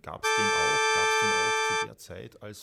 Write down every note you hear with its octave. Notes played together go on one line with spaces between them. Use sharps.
A4 D6 G6